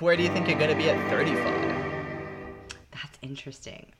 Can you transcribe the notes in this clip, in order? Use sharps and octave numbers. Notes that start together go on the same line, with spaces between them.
E2 G2 D3 G4 D#5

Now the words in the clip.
Where do you think you're going to be at 35? That's interesting.